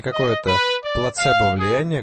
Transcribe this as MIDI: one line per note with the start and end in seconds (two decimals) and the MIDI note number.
0.13 0.38 75
0.46 0.76 71
0.84 1.07 74
1.18 1.51 77
1.58 1.77 68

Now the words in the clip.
какое-то плацебо влияние,